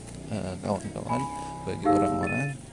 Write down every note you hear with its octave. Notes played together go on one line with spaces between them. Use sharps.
G#5 B5
D#4 G4 G#4 F5 E6
A6 D#7